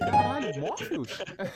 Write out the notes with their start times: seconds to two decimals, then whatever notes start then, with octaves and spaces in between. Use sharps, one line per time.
0.01 F5
0.07 F#5
0.13 G#5
0.19 D#5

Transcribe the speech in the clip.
Caralho, Morpheus?